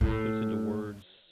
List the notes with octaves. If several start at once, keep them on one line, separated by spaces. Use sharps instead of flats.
A2